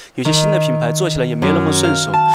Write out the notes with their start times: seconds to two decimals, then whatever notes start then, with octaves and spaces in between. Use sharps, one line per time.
0.25 D#3
1.42 F#2
1.83 F5
2.13 A5